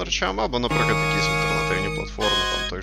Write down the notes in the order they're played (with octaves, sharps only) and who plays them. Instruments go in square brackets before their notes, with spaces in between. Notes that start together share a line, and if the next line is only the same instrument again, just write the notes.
[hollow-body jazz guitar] D#3 [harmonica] C#5 F5 G#5 [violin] D#6 C#7
[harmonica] F#4 C5 [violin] D#5 G#6